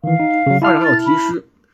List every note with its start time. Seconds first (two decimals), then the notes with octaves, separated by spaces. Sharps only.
0.04 D#3 E3 F5
0.20 D#4
0.46 C#3 F#3
0.62 E4 F5 A5 F6
0.83 A6
1.05 B5